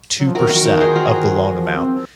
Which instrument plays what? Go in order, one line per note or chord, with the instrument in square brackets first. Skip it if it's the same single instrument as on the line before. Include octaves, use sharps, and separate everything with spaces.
[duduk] F#3
F3
[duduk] D#3 [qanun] F#4 A#4
[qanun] F#4 A#4
D#4 F#4
G#4 C5
F#4 A#4
[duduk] F3
C4